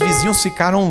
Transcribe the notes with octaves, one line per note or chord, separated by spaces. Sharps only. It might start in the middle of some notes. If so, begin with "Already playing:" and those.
G#4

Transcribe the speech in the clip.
vizinhos ficaram